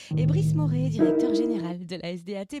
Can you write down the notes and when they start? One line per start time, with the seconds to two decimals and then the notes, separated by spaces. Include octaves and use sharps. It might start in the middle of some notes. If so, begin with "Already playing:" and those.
0.11 C2 A2 D#3
0.99 D#4 E4 A#4